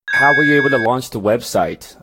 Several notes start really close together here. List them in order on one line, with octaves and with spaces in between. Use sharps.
G#6 G6 C#7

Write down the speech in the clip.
How were you able to launch the website?